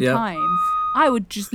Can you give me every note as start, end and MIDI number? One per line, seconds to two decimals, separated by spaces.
0.36 1.14 87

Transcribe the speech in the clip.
Yeah. time. I would just